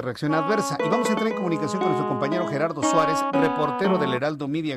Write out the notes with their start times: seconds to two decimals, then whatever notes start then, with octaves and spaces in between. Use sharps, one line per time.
0.29 C#4
0.79 A3 B4
0.92 B4
1.05 B4
1.17 A4
1.30 G#3 B4
1.81 F#4
2.32 E4
2.83 C#4 D#4
3.33 B3 C#4
3.84 F#3 A3